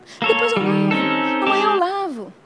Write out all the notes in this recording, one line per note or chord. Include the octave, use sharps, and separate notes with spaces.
A#3 A4 C#5
D#3 G3
C4 C#4 D#4 A4
G#3 G4 A5 D6